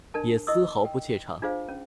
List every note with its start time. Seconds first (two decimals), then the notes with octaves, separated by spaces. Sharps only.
0.14 D4 A#4 A5
0.47 E4 D#5 C#6 D#6 E6
0.85 G5
1.42 D4 F4 G#4 C5 F5
1.69 C#4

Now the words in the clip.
也丝毫不怯场。